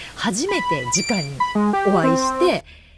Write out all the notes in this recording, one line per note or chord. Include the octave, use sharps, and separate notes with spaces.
B5
D7
B5
G#3
G4
C4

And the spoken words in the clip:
初めて直にお会いして、